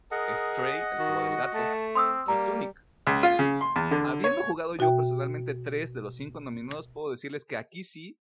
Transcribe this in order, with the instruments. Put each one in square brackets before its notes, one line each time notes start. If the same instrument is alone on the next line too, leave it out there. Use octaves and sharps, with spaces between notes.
[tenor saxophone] G#4 [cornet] A#4 [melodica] D#5 F#5
[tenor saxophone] D#3 [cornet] F#4
[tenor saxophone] A3 [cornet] A5
[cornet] C4 [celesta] C6 D#6 E6
[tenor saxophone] G3 [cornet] A#3 [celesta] A#5
[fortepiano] C#2
F4
C#3
C6
E2
D3
C#5
[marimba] B2 F#4 E5 G5